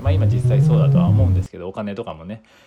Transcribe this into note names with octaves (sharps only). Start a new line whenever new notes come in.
F#2
G#2
B2
B2
C#3
D#3
C#3
F3
G#2
F#2